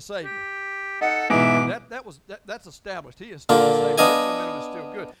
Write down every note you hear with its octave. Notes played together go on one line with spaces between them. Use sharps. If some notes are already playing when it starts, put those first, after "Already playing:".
G4
D#4 A4 F#5
G#2 B2 E3 E5 D6
A#2 D3 A#3 F4
B3 D4 D#5 F5 G#5